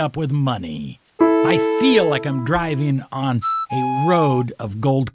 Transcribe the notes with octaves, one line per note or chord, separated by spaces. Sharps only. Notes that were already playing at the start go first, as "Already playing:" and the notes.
E4 A4
E6
G#5